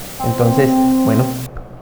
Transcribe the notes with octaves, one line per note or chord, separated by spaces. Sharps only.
C4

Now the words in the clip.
Entonces, bueno,